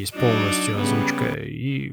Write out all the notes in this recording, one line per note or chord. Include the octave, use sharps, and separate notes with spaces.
F#3 D4 D#4
C#3 G3 B3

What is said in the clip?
есть полностью озвучка, и